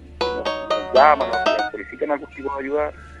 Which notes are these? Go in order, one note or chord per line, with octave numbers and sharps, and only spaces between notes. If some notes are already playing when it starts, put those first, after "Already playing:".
F#3 B4
D#4 C#5
F#3 D#5
A3 E5
F#3
F#5
D#4 E5
F#5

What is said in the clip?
que nos, nos llaman o que solicitan algún tipo de ayuda